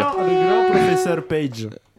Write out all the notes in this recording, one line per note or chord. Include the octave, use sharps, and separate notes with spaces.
F#4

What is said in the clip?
grand, le grand professeur Page.